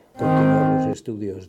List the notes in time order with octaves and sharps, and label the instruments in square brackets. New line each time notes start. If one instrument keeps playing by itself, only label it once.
[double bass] D#3 C4